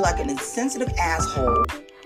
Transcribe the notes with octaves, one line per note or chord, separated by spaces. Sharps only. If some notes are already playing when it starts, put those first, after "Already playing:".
Already playing: G5
E6
D6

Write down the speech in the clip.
like an insensitive asshole